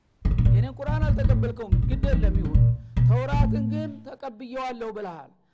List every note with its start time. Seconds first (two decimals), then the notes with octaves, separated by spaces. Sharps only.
0.25 C#3
0.31 C3
0.38 B2
0.45 A#2
0.88 A#2
1.02 A#2
1.09 A2
1.24 G#2
1.29 A2
1.72 A#2
1.82 B2
1.92 C#3
2.03 D3
2.13 D#3
2.23 D#3
2.35 D#3
2.45 C#3
2.54 A#2
2.97 B2
3.32 A#2
3.39 A2